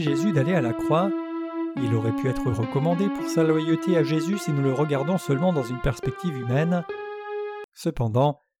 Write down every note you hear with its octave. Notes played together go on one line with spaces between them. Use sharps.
E4
C#4
C4
C#4
E4
F4
G4
G#4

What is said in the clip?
Jésus d'aller à la croix. Il aurait pu être recommandé pour sa loyauté à Jésus si nous le regardons seulement dans une perspective humaine. Cependant,